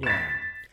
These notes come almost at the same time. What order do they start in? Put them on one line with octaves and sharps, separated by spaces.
E7 A6 B6